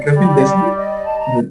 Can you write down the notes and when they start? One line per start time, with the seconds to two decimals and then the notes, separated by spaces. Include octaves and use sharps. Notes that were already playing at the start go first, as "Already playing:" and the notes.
Already playing: D5
0.17 G3
0.76 D#5
1.05 A5
1.20 A#5